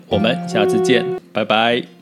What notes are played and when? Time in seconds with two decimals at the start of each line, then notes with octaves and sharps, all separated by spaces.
0.11 F3 F4 G4
0.51 F#4